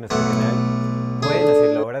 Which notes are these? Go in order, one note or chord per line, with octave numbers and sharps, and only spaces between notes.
B1 A3 F#5
D4 G#4 A4